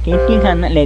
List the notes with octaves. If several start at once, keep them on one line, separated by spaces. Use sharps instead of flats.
G4 C5 F5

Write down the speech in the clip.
Caitlyn Hanna le